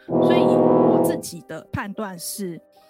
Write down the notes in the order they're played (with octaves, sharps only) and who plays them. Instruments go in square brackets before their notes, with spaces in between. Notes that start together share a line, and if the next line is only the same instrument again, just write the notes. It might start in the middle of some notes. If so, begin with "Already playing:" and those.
[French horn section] D#2 G#2 B2 E3